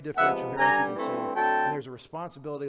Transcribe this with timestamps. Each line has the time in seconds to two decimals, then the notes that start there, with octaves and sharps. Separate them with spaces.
0.16 C3 F3 G#3 B3 E5 F#5
0.56 G2 D3 G3 G#5 A#5
0.96 G2 E3 A3 C4
1.35 D3 F#3 A3 C4 G5 A5